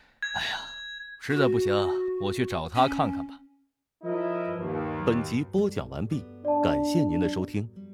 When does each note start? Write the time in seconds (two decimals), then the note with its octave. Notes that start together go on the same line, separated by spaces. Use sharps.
0.23 G#6
1.30 F#4
2.75 C#4
4.03 F3 E4 A#4 D#5
4.58 D#2
6.45 D4 D5 A5